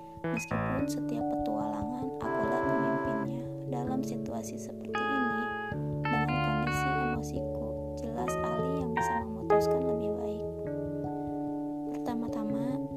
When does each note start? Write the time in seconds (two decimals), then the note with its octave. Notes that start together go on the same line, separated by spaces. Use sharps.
0.24 E3
0.37 D#7
0.51 A1
2.24 C3 E4
4.95 G#4
6.05 A4
6.28 F4
6.67 F#4
8.28 D#5
8.97 F4 G5 A#5
9.50 G#4 D#5